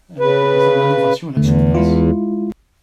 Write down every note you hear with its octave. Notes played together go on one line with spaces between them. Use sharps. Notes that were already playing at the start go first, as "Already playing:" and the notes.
C#3 B4
E2 D3 A3
G#3 E4 F4